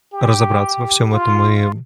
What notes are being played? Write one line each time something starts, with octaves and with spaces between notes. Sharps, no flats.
G4
F4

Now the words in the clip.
разобраться во всем этом и